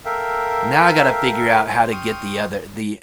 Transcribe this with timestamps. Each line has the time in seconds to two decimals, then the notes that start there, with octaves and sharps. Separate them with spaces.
0.05 A4 A#4 E5 F5 G5
1.69 C5
1.92 G5 C6 C#6 D#6 F6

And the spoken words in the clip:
Now I got to figure out how to get the other the